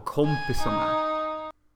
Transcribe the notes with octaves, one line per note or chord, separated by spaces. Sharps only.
G#5
D#4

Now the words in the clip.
kompisar med.